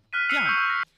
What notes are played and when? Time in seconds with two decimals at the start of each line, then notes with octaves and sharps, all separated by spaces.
0.13 F6 F#6 B6 D#7
0.29 E6 C7 C#7 D#7 F7 F#7
0.46 C#6 E6 G6
0.58 E6 F#7
0.70 A#6 C7